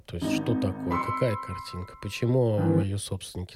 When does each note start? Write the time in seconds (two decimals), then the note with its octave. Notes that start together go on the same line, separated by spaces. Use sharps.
0.21 G#1 D#4
0.91 B5 C6 E6 C#7
2.58 D#3 E3 C4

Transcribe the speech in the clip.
То есть что такое, какая картинка, почему вы ее собственники?